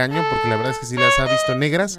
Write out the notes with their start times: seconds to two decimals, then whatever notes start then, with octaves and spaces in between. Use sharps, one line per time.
0.12 A4
0.98 C#5
1.27 D#5